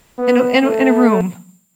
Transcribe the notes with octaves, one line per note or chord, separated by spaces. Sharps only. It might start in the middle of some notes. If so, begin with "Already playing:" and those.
B3
A3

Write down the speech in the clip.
in a, in a, in a room